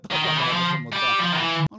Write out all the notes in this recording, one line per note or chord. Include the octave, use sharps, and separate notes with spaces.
D#3
D#3
E3
F3
G3
F3
D#3
E3